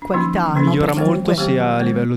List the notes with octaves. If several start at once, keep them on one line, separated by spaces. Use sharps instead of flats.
D4
D3 F3 A#3 C#4 D#4
D#4
D3 F3 A#3 C#4 A4
D#3 F#3 A3 C4
D#3 F#3 A3 C4 G4
D#3 G#3 C4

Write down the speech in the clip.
qualità. no? Migliora Perché molto comunque- sia a livello